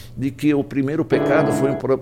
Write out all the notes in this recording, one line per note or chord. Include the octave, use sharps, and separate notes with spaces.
C#2 D3 E4 G#4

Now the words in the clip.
de que o primeiro pecado foi um,